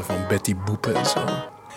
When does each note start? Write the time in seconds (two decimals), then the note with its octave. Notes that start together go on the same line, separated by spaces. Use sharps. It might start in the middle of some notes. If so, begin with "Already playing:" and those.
Already playing: F#3
0.09 D#4 G#4
0.86 C#5
0.95 D#3 B3 D#4 F#4 B4
1.06 G#4 C#5
1.17 F#4
1.28 D#4